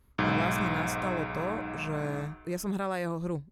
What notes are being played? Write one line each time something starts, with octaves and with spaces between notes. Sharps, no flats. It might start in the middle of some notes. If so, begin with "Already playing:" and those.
B1 G#2